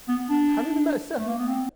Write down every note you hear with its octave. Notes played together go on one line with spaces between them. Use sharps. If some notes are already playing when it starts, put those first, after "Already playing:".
B3
D4
A3
A#3
B3
C4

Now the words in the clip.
الحميم الماء الساخن.